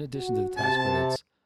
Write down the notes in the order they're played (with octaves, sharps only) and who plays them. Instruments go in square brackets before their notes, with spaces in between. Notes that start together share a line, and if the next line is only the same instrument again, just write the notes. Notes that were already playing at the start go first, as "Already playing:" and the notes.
[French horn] F#4
[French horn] C3 [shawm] A5